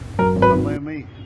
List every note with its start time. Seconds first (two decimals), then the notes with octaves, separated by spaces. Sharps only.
0.19 F#2 A#4
0.36 G#1
0.42 B4
0.54 D#3